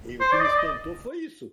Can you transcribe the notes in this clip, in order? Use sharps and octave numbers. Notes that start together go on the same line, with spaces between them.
C5
D5
D#5
D5
D#5